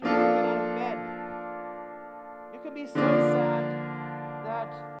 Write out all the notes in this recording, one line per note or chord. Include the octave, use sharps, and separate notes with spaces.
F3 A#3 D4 F4 A4
D3 F3 A#3 D4 F4